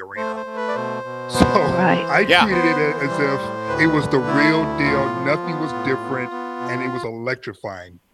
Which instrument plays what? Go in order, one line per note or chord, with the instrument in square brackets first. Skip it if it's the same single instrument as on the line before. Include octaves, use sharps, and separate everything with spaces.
[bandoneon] A3 C5
C5
A3
B4
D5
B2 C5
B2
B3 C5
C3
E3
D2
B3 C5
E3
G3
A2
D2 B4
D3
A3 E4
D2
A2 F4
F3
B3
A2
B3
B3
B2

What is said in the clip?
arena." So right. I yeah. treated it as if it was the real deal. Nothing was different and it was electrifying.